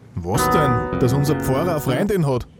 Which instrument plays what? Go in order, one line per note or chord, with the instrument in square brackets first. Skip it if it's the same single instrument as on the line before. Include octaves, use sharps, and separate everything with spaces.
[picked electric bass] A1 D#2 D#3 [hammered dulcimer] F#3 B3
[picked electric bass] E1 C2 F2
F#1 A#2 C#3
D3 F3